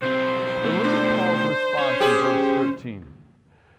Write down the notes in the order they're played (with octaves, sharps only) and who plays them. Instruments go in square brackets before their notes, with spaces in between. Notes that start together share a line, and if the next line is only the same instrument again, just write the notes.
[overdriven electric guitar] B1 C4 [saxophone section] C5
[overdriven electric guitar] B2 A3
[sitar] D4
[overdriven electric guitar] C#4
[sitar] G4 G#4